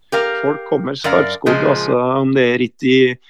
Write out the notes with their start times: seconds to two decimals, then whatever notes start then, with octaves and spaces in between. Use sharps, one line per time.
0.12 G4 A#4 F5
1.04 F#2 A#4 D5 F5
1.46 A#2 C#3 F3 G#3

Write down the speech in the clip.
folk kommer skarpskodd, altså om det er ritt i